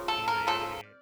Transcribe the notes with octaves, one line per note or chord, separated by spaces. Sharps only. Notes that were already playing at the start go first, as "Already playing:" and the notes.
Already playing: C#3 F3 A#3
A4
A#4
C#3 F3 A#3 A4